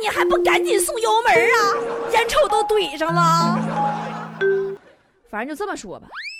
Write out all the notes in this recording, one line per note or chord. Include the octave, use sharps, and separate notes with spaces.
F4
A#4
G#5
E3
A3
G#5
G4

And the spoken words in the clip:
你还不赶紧送油门啊？眼瞅都怼上了。反正就这么说吧，